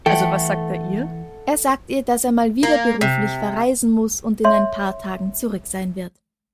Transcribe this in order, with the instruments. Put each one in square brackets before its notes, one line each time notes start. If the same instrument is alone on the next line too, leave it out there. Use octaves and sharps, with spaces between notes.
[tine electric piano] E3 [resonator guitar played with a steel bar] A3 [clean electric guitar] A4 F#5 [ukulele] G5
[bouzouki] A#3
C3
[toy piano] C#5 E5 C6